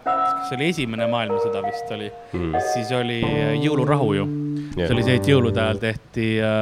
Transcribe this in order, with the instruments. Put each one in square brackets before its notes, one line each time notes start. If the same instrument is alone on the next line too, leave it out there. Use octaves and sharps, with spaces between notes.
[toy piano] C#4 C5 E5 F#5 B5 E6
D5
A#4 A#5
F5
F#4
G4 A4 C#5 D#5 F#5
[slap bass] D3
G2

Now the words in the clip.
kas see oli esimene maailmasõda vist oli, mm.. siis oli äh, jõulurahu ju. See oli see, et jõulude ajal tehti,